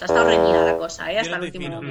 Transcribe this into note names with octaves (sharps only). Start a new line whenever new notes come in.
E2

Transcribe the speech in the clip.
Ha estado reñida la cosa, ¿eh? Hasta no el estoy último fino, momento.